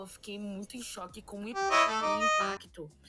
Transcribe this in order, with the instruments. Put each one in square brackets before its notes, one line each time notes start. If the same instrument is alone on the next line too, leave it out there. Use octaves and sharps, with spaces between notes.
[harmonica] G4
E4 C#5 D#5
A3 A4
D#4 D6
D#5
G3